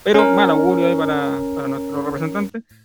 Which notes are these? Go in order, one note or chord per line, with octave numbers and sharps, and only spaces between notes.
C#4 A#4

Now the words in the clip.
Pero mal augurio ahí para, para nuestro representante.